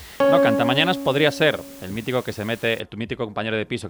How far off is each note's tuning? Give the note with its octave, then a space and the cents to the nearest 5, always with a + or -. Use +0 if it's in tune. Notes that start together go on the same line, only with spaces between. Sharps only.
C#4 +0 C#5 +0